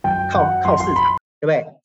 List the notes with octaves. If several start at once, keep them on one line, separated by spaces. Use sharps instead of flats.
F#2 G5
F#2 F#5
F#2 C6
C6
B5